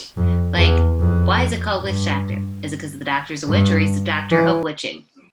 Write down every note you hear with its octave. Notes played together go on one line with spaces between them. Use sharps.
F2
E2
F2
G2
G2
E3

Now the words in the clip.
Like, why is it called witch doctor? Is it because the doctor's a witch or he's a doctor of witching?